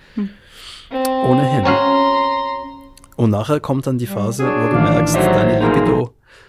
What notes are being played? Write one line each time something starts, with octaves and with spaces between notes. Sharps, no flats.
C4
C#4 F#4 F5 A#5 C6
G3
D4 F#4 G#4 C#5
A1 F#2 D#3 D5 F5
F#3 A4 C5 E5
F3 F#3 A#3 D#4 G#4 C6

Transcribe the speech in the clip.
Hm. Ohnehin. Und nachher kommt dann die Phase, wo du merkst, deine Libido